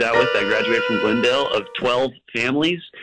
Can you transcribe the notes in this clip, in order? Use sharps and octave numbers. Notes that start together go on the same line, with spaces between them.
A#4 B4 D5 F6 A#6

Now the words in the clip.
out with that graduated from Glendale of 12 families.